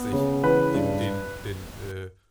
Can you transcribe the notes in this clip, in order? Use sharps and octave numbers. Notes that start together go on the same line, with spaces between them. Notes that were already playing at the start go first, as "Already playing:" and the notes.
Already playing: B3
C#3
E3 B4
G2